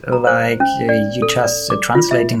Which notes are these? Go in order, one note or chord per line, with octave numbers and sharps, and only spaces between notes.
A#5
C5
C#4
D5
A4
D5
D6
F4
E5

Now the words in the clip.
like uh, you just uh, translating